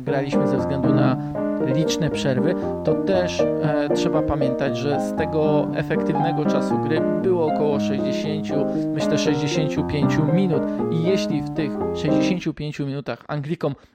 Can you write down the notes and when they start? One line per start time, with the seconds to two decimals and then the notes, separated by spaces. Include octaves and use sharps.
0.07 D3 A#4
0.32 G3 A#3 D4 C5
0.58 F2
0.83 C3 D#3 G#3 D4
1.09 D3
1.35 G#3 D4
1.60 D#3 A#4
1.71 C5
1.81 A#4
1.85 A#3 D4
2.11 G#2 A#4
2.37 G3 A#3 D4 G4
2.62 F2 G4
2.87 D#3 A#3 D4 D5
3.13 F2 D#5
3.39 D#3 A#3 D#4 D5
3.64 D3 D#5
3.90 F3 A#3 D4 D5
4.15 D#3 C5
4.40 A#3 D#4 D5
4.66 A#2 D#5
4.92 G#3 C4 D#4 G5
5.17 F2 G#5
5.43 D3 G3 D4
5.68 D3
5.94 G3 A#3 D4
6.15 G#5
6.19 D3 G5
6.45 G3 C4 D#4
6.70 A#2 G#5
6.96 F3 G#3 D4
7.21 A#2
7.47 G#3 F5
7.50 C4
7.72 G#2 D#5
7.98 F3 G#3 D#4
8.24 G#2 G#4
8.49 D#3 G#3 C4 G4
8.75 D#3
9.00 G#3 D4
9.25 D3 A#4
9.51 F3 C4
9.77 F2
10.02 C3 G3 D4
10.28 D3 C5
10.53 G#3 D4 A#4
10.79 A#2 G#4
11.04 G#3 D#4
11.30 D3
11.55 G#3 D#4
11.75 G4
11.80 F2 G#4
12.06 D#3 G3 C4 D#4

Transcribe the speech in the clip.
graliśmy ze względu na liczne przerwy, to też e, trzeba pamiętać, że z tego efektywnego czasu gry było około 60, myślę 65 minut i jeśli w tych 65 minutach Anglikom